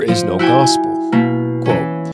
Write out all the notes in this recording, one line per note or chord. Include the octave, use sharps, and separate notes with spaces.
F3
E4 F#4 G5 G#5
B2 A#3
E3 C#4